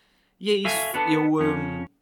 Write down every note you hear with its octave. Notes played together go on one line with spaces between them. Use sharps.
F#4 A4 E5 F5 G#5
B3 D4 A4
F2 C#4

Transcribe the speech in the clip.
e é isso. Eu. Um,